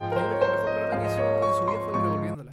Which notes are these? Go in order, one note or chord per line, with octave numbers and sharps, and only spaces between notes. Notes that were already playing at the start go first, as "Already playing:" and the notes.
Already playing: G#2 F3 G#3 G5
A#4
C5
C#5
C5
D#5
G#2 F3 G#3 F5
D#5
C#5
C#6
C6
G#2 F3 G#3 C#6